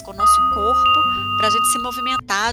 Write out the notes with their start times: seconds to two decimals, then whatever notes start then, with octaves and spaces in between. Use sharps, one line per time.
0.20 D#6
0.86 F7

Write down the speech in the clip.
com o nosso corpo para a gente se movimentar